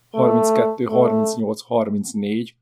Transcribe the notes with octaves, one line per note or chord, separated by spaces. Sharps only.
A3
A3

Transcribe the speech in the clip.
32, 38, 34.